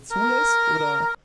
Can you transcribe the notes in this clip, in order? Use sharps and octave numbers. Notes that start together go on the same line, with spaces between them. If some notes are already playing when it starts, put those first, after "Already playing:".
A#4